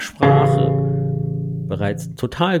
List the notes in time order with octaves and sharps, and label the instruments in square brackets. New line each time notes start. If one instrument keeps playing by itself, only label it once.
[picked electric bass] A1 C#3